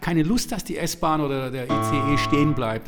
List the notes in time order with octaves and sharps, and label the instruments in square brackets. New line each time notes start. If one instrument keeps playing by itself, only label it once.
[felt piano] A2 [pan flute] C#6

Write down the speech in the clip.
keine Lust, dass die S-Bahn oder der ICE stehen bleibt.